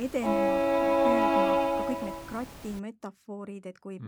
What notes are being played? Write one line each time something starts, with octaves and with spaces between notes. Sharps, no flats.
C#4 E4